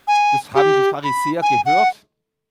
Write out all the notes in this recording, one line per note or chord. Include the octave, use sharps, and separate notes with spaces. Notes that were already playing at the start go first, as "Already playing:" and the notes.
G#5
G4
B5
G#5
F#5